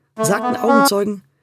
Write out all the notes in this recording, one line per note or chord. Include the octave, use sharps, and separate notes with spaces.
A3
B3
C#4